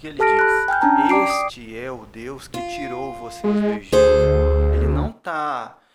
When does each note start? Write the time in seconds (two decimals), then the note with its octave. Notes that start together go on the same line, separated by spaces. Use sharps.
0.19 G4 A4 A5 F6 A#6 D7
0.39 B5 F#6
0.68 G5 G#5 F6 G6
0.81 C#4 D4 A5 A#5
1.09 D5 G5 D6 C7 D7
1.30 D#6
2.54 F4
3.44 G#3
3.92 D2 G#4 A4 C5